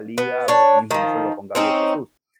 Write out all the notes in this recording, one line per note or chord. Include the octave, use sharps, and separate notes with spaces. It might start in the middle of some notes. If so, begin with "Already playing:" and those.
B3
D4 C#5
D#3 F3
C4 C#4 D#4